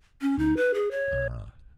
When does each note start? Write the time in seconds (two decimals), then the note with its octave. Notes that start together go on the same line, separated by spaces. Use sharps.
0.21 C#4
0.38 D#4
0.57 B4
0.74 G#4
0.91 C#5